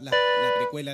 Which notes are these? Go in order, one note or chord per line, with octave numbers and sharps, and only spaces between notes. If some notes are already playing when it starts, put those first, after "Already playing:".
B4 D5